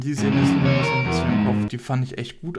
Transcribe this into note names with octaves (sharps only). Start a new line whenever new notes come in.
G#2
F2 C#3
D#2 C#5
A#4
E2
G#2